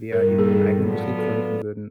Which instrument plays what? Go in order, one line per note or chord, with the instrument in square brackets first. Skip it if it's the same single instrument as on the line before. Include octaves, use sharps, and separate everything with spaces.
[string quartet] G2 D#3 G3 [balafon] A#4
[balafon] G#4
A4
[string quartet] A2 F#3 B3 D4 F4
[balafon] A4